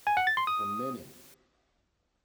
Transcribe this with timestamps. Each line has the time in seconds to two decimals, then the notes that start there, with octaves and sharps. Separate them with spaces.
0.07 G#5
0.17 F#5
0.27 A6
0.37 C6
0.47 D#6